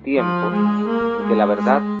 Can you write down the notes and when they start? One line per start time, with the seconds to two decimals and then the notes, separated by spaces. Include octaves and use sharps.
0.17 F3
0.52 G#3
0.87 A#3
1.23 G#3
1.57 G#3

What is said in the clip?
Tiempos en que la verdad